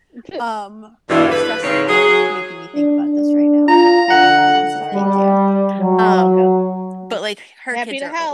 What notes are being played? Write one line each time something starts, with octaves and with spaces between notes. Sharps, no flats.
E2 G2 B2 D3 E3
B4
G#2 C#3 C4 C#5
F#3 G#4
D4
D4
F4 A#5
D3 F#5
G3
F#3